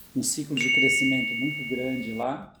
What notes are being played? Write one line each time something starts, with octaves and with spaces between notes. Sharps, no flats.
C#7 F7